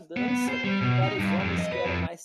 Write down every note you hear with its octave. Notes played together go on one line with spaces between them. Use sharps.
B3
B3
C5
G3
B2
D#4
G2
F2
D#5
B4
F2